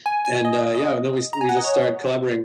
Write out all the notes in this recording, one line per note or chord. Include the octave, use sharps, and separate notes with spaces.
G#5
G#5
D#5
D#5
A#5
G#5
F#5
D#5
C#5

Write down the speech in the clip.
and uh, yeah, and then we we just started collaborating.